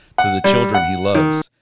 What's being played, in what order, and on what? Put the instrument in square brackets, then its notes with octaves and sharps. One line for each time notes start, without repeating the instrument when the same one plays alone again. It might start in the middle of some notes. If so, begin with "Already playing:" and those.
[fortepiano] F#5
G3
F#5
D#3